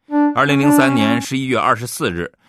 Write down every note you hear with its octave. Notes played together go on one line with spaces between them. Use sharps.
D4
C#4
D4
C#4
C#4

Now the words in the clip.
二零零三年十一月二十四日，